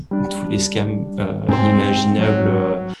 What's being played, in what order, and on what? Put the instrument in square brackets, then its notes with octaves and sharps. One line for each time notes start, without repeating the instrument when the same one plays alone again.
[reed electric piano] G3 D4
[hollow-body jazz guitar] G#2 C5 [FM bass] C4
[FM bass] F#3